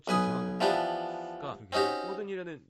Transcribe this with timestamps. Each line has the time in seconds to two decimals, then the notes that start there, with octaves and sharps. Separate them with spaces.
0.08 B1 B4 G#5 D#6
0.60 E3 F3 B3 D4 G4
1.72 C4 C#4 D#4 F#4 G4